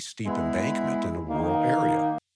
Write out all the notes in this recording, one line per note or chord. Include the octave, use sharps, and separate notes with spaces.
G#3 B3 E4
D#3 A#3 D#4